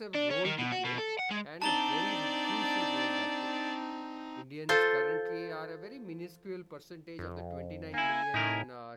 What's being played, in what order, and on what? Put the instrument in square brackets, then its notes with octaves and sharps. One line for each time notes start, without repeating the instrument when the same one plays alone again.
[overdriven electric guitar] D4
C#4
D#3
B2
F#4
B2
A4
F#5
G#3
[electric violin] C4 D#4 [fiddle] D4 D5 [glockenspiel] A5 A#5 G7
[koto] F4 A4 C5
[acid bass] F2
[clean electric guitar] A#3 E4 [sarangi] G#5
[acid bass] A2 [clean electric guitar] D#4 E4 A#4